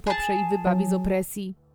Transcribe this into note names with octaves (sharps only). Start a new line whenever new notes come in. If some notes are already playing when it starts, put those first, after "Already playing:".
G#4 A5
F#3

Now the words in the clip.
poprze i wybawi z opresji.